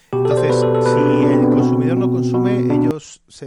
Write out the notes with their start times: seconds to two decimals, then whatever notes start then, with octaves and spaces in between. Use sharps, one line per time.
0.13 B2 G4
0.25 A4
0.31 D5
0.37 C5
0.49 B2 B4
0.62 A4
0.75 A4
0.86 B2 B4
0.98 D4
1.11 C4
1.22 B2 D4
1.32 C4
1.43 B3
1.52 C4
1.60 B2
1.97 B2
2.34 B2
2.70 B2 D4